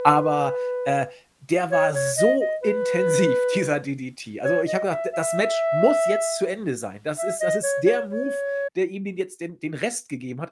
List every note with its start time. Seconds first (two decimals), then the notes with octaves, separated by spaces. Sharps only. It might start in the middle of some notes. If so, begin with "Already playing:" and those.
Already playing: B4
1.72 C#5
1.95 C#5
2.18 D#5
2.40 D#5
2.63 B4
4.45 C#5
4.68 D#5
4.91 E5
5.13 E5
7.18 E5
7.41 D#5
7.64 C#5
7.86 C#5
8.09 C#5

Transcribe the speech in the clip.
Aber äh, der war so intensiv, dieser DDT. Also ich habe gedacht, das Match muss jetzt zu Ende sein. Das ist, das ist der Move, der ihm den jetzt den, den Rest gegeben hat.